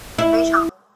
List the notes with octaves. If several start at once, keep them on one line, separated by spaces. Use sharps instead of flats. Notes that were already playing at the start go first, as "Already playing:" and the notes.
E4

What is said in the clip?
非常